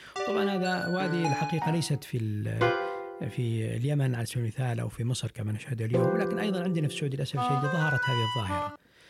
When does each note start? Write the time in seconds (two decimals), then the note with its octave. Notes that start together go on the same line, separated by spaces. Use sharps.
0.16 G4 D5 F#5
0.64 F#6
1.00 D3
1.24 G#5
1.62 B1 F#5 A#5
2.61 F4 G4 B4 C5
5.93 F3 D#4 F4 G4 B4 C5
7.36 B3
7.64 C5
7.80 B4
8.03 B5
8.49 D4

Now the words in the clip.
طبعا هذا وهذه الحقيقة ليست في في اليمن على سبيل المثال أو في مصر كما نشهد اليوم لكن أيضا عندنا في السعودية للأسف الشديد ظهرت هذه الظاهرة.